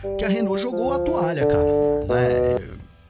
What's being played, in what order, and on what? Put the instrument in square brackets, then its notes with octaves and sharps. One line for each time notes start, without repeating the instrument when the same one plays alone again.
[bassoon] G3
F3
D3
B2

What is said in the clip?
que a Renault jogou a toalha, cara. Né?